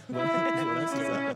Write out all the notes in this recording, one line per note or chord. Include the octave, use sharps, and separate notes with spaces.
E4
C#4